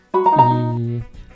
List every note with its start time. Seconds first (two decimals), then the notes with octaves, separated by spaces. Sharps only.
0.14 F#4 B5
0.26 A#5
0.32 D#4
0.39 A#5
0.51 D#4